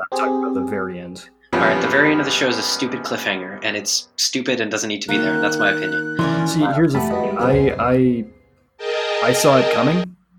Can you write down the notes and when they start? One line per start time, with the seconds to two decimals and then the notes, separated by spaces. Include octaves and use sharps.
0.12 C4 G4 G#4
1.53 C#2 F#2 F3 G3 B3 C#4
5.09 D#3 A#3 F#6
6.19 E3 C#4 E4 A#4 C#5 D5 C6
6.95 A3 G4 F#5 A5 B5
7.11 E4 F#4 B4 D#5
7.24 G3 G#3 B3
7.39 A#2 C#3 B3 G#4 C5
7.53 C#2 F#2 C7
8.77 G#4 A#4 D#5 G5 A5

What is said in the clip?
I'm talking about the very end. All right, the very end of the show is a stupid cliffhanger, and it's stupid and doesn't need to be there, and that's my opinion. See, here's the thing. I I I saw it coming.